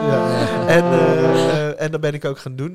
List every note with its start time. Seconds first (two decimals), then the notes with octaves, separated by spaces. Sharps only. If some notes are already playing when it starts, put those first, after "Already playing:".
Already playing: A3
0.08 F3
0.46 F3
0.84 C3
1.21 E3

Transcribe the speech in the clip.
ja. Ja. En, eh, eh, en dat ben ik ook gaan doen.